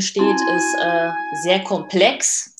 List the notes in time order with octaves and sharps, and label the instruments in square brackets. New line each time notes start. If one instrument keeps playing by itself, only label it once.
[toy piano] E4 F#4 C6 [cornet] G#5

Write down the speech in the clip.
steht, ist äh, sehr komplex.